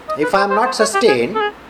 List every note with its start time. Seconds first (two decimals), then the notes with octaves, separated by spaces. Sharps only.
0.09 D#5
0.23 B4
0.37 C5
0.51 C5
0.65 C5
0.80 C#5
0.94 G4
1.07 G#4
1.35 A4
1.41 G#4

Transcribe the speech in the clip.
if I am not sustained,